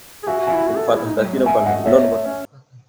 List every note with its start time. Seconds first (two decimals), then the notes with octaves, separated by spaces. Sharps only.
0.23 G#4
0.27 F#4 E5 G#5
0.40 F#4
0.47 E5 G#5
0.53 E4
0.67 F#4
0.77 A4
0.87 G#4
0.96 E4
1.06 D#4
1.16 G#3
1.25 F#3
1.36 G#3
1.46 A3 E5 G#5
1.65 D#5 F#5
1.86 C#5 E5
2.25 C#4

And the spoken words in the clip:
Iku fatah tadi nopo hati non apa